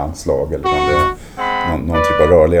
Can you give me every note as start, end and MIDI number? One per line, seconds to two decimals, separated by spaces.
0.64 1.10 66
0.64 1.10 85
1.38 1.71 56
1.38 1.71 60
1.38 1.71 78
1.38 1.71 83
1.93 2.29 71
1.93 2.29 74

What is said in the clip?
anslag eller om det är någon, någon, typ av rörlig